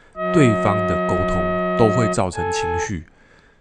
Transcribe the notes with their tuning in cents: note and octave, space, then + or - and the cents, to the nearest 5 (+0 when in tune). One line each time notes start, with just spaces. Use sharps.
F#3 -35 D#5 +35
A4 +0 G#5 +5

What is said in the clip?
对方的沟通，都会造成情绪。